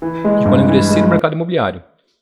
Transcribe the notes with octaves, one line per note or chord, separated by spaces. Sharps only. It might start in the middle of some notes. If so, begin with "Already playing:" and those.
E3
G#3
G2
E3
G#3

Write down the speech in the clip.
de quando eu ingressei no mercado imobiliário.